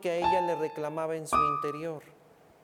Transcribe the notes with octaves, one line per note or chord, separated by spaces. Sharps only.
G#5 A5
D6 D#6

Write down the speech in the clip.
que a ella le reclamaba en su interior?